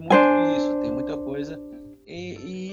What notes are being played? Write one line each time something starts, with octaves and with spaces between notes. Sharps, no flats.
D4 C5 G#5